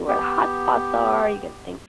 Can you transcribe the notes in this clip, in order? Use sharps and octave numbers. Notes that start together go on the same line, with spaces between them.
B3 G4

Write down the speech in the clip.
where the hot spots are, you can think